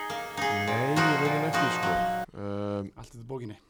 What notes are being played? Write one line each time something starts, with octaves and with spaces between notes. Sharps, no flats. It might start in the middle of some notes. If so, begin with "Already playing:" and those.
Already playing: D#4 G#4
A#3
D#4 G#4
A#2
F3 A#3 D#4 F#4
A#2
F3 A#3 D#4 F#4
F#3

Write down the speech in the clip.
Nei, í raunin ekki sko. Um, allt þetta bókinni?